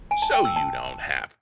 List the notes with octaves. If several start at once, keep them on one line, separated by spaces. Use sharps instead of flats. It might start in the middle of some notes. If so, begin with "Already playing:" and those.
G#5
A5
G5
E6
A5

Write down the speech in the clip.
so you don't have